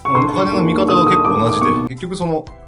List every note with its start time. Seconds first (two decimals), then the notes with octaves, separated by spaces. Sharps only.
0.05 C#6
0.15 D3 C6
0.34 D3 C#6
0.51 D#2
0.71 D#2
0.88 D3 D#6
1.06 D3 D#6
1.25 D#2 D6
1.42 D#2
1.49 D6
1.61 B2 C#6